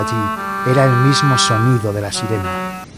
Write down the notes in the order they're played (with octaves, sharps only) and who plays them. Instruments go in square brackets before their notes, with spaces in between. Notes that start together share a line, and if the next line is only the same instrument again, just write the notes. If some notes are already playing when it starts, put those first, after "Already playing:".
Already playing: [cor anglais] A3
G3
F#3
F#3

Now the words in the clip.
allí era el mismo sonido de la sirena,